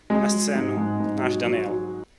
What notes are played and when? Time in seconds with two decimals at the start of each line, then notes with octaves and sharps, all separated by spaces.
0.10 F#3 G#3
0.33 F#3
0.55 G#2
0.77 G#2
1.00 G#2
1.21 F#3
1.45 F#3
1.67 F#3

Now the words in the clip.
na scénu náš Daniel.